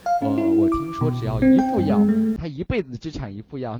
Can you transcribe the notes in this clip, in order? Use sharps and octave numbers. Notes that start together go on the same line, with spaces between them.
F5
C#4
E4
D6
B2
A1
C4
G5
G2
G#3
A3